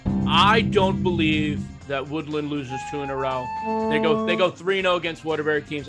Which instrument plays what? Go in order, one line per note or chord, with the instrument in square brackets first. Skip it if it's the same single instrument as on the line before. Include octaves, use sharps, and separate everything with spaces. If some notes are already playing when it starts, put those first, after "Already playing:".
[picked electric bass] F#1 C2 G2
[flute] G#5
A5
[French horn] A3
[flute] C#6